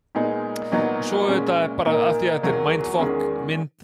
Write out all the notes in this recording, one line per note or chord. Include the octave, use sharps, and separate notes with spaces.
A#2 G#3 B3 D#4 G#4
A#2 F#3 B3 D#4
A#2 G#3 C#4
A#2 A#3 D#4 A#4
E2 D#3 F#3 A#3
E2 D#3 G#3 C#4 G#4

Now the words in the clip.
Og svo þetta er bara að því að þetta er mindfuck mynd